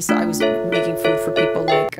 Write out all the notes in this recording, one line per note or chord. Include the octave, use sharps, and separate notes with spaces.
A3 D4 F4
F4 A4 C#5 E5
F4 A4 C#5 E5
F4 A4 C#5 E5
F4 A4 C#5 E5
G#4 B4 E5 G5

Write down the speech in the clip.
So I was making food for people like.